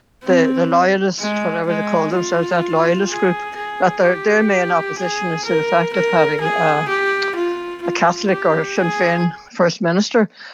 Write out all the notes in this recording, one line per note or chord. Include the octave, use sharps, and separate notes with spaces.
C4
G#3
G#3
F4
G#4
G#4
G4
G#4
A#4
A#4
G#4
G4
F4
F4
G4
G#4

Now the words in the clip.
the, the loyalist, whatever they call themselves, that loyalist group, that their their main opposition is to the fact of having uh, a Catholic or Sinn Féin First Minister.